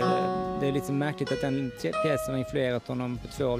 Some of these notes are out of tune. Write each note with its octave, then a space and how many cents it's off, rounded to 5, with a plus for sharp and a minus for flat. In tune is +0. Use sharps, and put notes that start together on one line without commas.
F#3 +0
B4 -20
D#5 +25